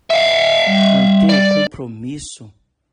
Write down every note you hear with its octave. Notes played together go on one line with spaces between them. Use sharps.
E5 F5
G3
D5